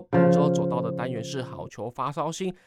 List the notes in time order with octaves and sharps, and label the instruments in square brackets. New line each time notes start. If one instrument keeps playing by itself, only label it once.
[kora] C#3 F3